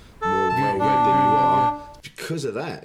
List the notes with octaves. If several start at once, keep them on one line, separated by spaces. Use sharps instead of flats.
A4
A5
D4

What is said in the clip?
more well read yeah, than you yeah, are yeah. It's because of that.